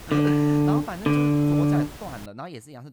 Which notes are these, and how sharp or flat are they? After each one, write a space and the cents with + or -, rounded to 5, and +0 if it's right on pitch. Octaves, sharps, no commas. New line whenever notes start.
D3 +5
D3 -5